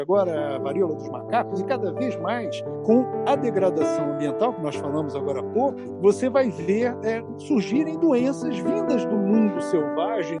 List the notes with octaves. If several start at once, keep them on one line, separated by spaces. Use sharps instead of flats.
A2
E4
G3
A2
E4
A2
G3
A2
D5
D5
D5
D3
G4
A3
D3
D3
E4
E4
A4
A4
G2
A4
G3
G3
B3
G2
G2
G2
D3
G2
D3
D3
G3
E3
E4
E3
B3
E4
B3
G3
D4
D4
D4
B4